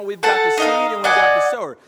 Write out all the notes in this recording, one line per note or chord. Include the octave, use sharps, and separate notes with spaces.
A4 F#5 A5
D#4 D#5 F5
D5 D#5 F#5 G#5